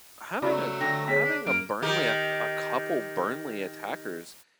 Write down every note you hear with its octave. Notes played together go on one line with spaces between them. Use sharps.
C#3 F#3 A3 F#4 D5 E5 B5
D3 G5 A#6
B3 G#4 C#5 B6
D4
F#2 A#3 D7
D#3 D#4 G4